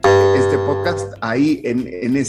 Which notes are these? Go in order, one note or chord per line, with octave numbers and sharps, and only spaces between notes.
G2